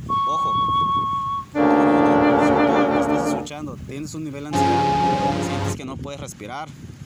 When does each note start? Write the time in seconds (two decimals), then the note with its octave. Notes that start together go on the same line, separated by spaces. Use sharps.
0.09 C#6
1.56 D2 C#3 A#3 D4 A4
4.53 G2 C#3 F3 G#5